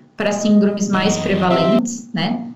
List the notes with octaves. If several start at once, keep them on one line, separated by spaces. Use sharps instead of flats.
D#5
F#2 E3 D#5
C4 G4 E5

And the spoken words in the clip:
para síndromes mais prevalentes, né?